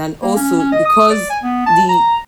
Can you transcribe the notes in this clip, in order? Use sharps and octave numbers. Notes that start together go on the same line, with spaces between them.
A#3
C#4
C#4
D#5
D#6
D5
G#5
B3
A5
A#5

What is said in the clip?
And also, because the